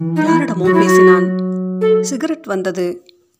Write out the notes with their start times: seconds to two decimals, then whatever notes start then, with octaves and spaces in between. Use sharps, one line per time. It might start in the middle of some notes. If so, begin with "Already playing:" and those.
Already playing: E3
0.16 D#4
0.26 E4
0.64 F#3 F#4
0.74 E4
0.85 F#4
1.81 A4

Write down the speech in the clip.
யாரிடமோ பேசினான். சிகரெட் வந்தது.